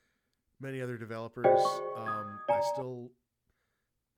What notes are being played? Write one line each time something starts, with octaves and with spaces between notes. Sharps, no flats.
F#4 G#4 C5 D5 D#5 G5
C#6
D#6 G#6
D5 G#5 A#5